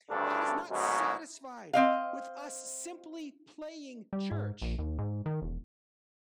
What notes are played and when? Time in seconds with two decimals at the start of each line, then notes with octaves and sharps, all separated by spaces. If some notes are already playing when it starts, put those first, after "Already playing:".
0.10 D2 G2 C#3 D4 A4
0.71 G#1 D2 G#2 B2 F#3
1.73 C4 D#5 F5
4.13 G3
4.31 G#2
4.62 A#1
4.79 D#2
4.98 G#2
5.26 D#3
5.42 E1